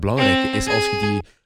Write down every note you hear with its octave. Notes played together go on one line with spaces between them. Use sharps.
C4
G#4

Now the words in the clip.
belangrijke. Is als je, die,